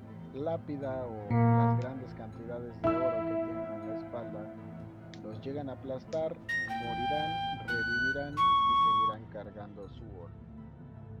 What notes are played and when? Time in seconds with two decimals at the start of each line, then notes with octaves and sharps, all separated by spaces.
1.31 A#2 A#3
2.84 E4 E6
6.49 A#6
6.69 G5
7.68 F#6
8.37 C#6